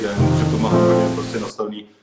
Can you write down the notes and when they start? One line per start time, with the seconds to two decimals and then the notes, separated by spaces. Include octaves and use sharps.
0.15 F2 C3 D#3
0.69 A#2 F3 A3 C4